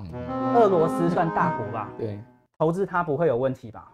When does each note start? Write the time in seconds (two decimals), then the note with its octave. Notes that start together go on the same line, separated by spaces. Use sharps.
0.12 B2
0.27 C4
0.44 B2
0.59 G#3
0.77 C4
0.92 G#3
1.09 G#3
1.25 D#4
1.41 B2
1.58 B2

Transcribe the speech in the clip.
嗯嗯，俄罗斯算大国吧？对。投资它不会有问题吧？